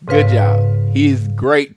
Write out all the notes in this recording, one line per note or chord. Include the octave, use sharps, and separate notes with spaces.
G#2 C#3 B4 F5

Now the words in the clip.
Good job. He is great